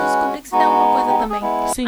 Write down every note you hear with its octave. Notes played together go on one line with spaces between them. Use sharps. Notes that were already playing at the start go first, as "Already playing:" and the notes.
Already playing: G#3 C#4 F#4 B4
G#3 B3 D#4 F#4
F#4
G4
A4
G#4
G#3 B3 E4